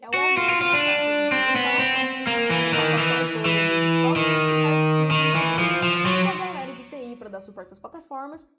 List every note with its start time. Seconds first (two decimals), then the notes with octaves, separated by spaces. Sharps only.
0.14 F#4
0.37 F4
0.49 F4
0.61 F4
0.73 D4
1.32 C4
1.56 B3
1.79 C4
2.27 A#3
2.50 E3
2.74 D#3
2.98 E3
3.45 E3
4.16 D#3
5.11 D#3
5.35 E3
5.58 F3
5.83 F3
6.06 F#3